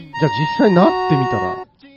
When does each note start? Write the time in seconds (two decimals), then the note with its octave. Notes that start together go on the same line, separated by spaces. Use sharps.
0.14 A#5
0.75 F#4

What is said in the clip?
じゃあ実際になってみたら、